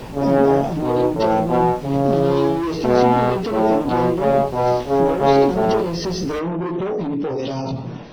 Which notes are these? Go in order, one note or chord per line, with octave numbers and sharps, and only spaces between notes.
C#3
B2
A2
B2
C#3
B2
A2
B2
C#3
B2
C#3
C#3
A2